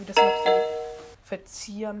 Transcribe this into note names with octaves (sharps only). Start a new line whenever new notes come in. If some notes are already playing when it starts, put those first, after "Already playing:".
A#4 D#5 F#5 A#5
A#4 D#5 F#5